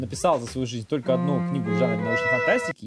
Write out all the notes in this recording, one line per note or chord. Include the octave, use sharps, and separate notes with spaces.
F3
F3 G#4
B4 E5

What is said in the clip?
написал за свою жизнь только одну книгу в жанре научной фантастики,